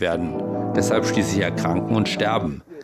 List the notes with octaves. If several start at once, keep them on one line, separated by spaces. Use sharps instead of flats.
A1
A2 G3 B3 D4
A1
A2 G3 B3 D4
A2
E3 A3
A2
E3 A3
A1
G2 F#3
A1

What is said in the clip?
werden, deshalb schließlich erkranken und sterben.